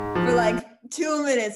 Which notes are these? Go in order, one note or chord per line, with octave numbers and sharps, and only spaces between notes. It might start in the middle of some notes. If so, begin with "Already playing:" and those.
Already playing: G#2
F3